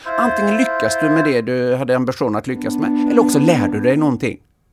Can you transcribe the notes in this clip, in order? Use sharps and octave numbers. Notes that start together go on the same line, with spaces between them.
E4 F4 C5
B3 D4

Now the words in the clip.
Antingen lyckas du med det du hade ambition att lyckas med, eller också lär du dig någonting.